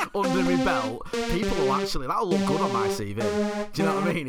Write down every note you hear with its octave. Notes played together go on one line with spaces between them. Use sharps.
C4
A#3
G3
G3
G#3
G3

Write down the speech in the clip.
under my belt, people will actually that'll look good on my CV. Do you know what I mean?